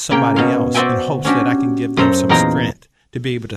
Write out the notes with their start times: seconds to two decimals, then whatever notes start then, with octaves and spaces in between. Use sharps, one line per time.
0.11 C#3 A#3 G5
0.36 B2 C#5 F5
0.74 F#4 C5 D5 E5 G5 G#5
1.25 C#4 D4 F#4 G4
1.97 F#2 A4 C5 A#5
2.29 E2 A#2 D#4 G5 A#5 C6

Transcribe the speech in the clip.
somebody else in hopes that I can give them some strength to be able to